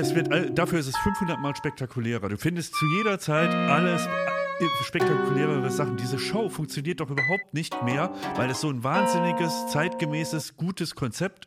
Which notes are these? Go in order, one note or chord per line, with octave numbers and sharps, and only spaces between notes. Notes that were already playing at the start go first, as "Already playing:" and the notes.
C#3 D#4 F4 F#4
A5 A#5 E6 G#6
D6
F3 A#3 D#5
C#5
C#6
C3 G3 F#4
B6
C#4 D#4 F#4 B4
G2 C4 D4
C#3 F#3 G3 E4 G4
D#4 E4 A4
G#5 C6
A#3 C5 A#5